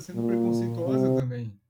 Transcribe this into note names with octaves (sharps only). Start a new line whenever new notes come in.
A#2
C3